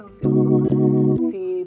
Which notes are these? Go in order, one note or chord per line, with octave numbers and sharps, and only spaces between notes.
C#3 G#3 B3 D#4 F#4
C#3 G#3 B3 D#4 F#4
B3 E4